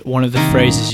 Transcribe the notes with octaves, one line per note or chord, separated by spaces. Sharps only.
C3 D#3 A#3
B1 G2 C#4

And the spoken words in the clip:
one of the phrases